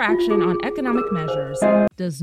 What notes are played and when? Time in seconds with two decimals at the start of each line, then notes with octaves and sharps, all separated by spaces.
0.09 F4
0.31 G#4
0.87 G#4
0.95 A#4
1.28 C5
1.62 G#3 C4 F4 G#4 C5 D#5